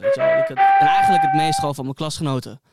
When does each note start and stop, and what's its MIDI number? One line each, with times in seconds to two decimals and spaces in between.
0.03 0.14 73
0.19 0.43 76
0.58 1.64 79